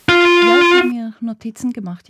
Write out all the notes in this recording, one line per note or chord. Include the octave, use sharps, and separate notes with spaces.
F4